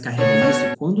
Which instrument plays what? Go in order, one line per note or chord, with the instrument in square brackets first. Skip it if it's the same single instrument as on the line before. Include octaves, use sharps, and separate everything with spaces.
[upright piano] D3 [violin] C#5
[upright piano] B2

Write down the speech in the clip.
carrega isso, e quando